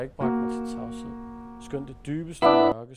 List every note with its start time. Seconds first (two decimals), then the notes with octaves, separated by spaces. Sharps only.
0.21 A#3 F#4
2.42 B3 D4 E4 B5 D6